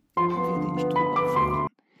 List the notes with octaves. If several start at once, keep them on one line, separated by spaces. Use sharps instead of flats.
F3 C6
B3
D3
B3
B3 B5
B3 D6
D2 C6